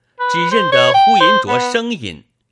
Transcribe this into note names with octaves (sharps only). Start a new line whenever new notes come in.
B4
C5
C#5
G5
C5
B3